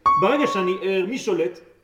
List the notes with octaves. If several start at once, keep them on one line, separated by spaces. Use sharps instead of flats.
C#6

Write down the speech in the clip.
ברגע שאני ער, מי שולט?